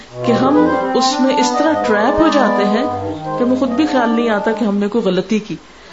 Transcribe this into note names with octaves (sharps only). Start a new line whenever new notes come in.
B2
C4 F4
G4
F2
G#4
F2 B4
G3 C5
C4
C4
D4
D4
B3
D4 D#5
G#2
D#5
B3
G#3 D5
D5
D#4
D#5
G#3 D5
B3
G#3
B3
G2
D#3
D#3
G#3 C5
G2
G2
G#2 D#5
D4
D5
G#2
G#3
D4
G#3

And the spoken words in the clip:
کہ ہم اس میں اس طرح ٹریپ ہو جاتے ہیں کہ ہمیں خود بھی خیال نہیں آتا کہ ہم نے کوئی غلطی کی۔